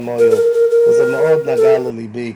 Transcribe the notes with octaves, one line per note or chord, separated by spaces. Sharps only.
A#4
A4
A#4
A#4
A#4
A4